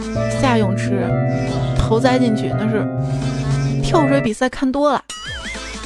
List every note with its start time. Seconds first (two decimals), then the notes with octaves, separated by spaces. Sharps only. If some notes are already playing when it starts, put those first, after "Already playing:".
Already playing: A3
0.15 A#2 D5 E5
0.38 A#2
0.62 A#2
0.86 B3
1.02 F5
1.09 C3 D5 E5
1.33 E3
1.57 C3 D#5 F5
1.80 C3
2.04 C4 E5 F#5
2.28 C4
2.50 B2 D#5 F5
2.75 C4
2.98 C#3
3.22 A#3
3.45 C#3
3.69 A#3
3.92 D#3 D5 E5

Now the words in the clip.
下泳池，头栽进去，那是跳水比赛看多了。